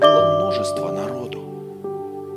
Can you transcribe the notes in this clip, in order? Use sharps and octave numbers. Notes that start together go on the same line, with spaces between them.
D5 E5 D6 G7